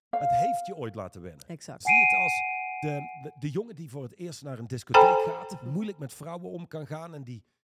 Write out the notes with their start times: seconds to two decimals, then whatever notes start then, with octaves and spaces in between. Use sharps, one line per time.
0.13 F5
1.85 F#5 G#5 C7 D7 D#7
4.94 A4 C5 G5 G#5 A#5 B5